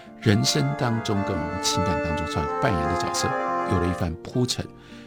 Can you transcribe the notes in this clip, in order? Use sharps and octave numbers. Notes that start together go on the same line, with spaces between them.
A3 F5
D4
G#4
A3 B4
A3 F5
D4 A5
A4
A4
D4
D4
A4
A4
C4
F4
G#4
C4 F5
G#5
C4
D5
F4
G#4 D5
C4